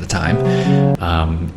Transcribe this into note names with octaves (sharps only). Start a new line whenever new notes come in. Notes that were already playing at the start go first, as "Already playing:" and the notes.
C3 B3
F#3
C#3 F#3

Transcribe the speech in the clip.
the time. Um,